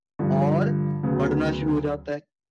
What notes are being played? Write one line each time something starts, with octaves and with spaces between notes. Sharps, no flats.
G2 D3 F3
D2 C#3 F#3 B3